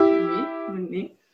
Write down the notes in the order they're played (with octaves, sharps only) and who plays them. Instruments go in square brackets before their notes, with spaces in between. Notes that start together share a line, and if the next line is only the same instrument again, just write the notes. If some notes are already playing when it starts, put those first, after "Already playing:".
Already playing: [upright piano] E4 G4